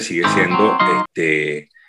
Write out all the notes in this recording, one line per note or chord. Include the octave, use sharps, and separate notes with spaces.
G#2 D#3 E3 G3 C4 G4
F#3 C4
F#3 D#4 D#5 F5 C6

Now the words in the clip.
sigue siendo este,